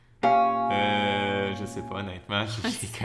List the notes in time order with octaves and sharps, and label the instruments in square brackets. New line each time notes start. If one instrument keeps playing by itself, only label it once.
[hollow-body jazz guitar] A#2 G4 F5 [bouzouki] C#4